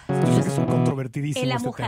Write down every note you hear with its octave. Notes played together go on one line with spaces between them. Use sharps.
C#3 F#3
B2 E3
C#3
C#3
B2 E3
B2 E3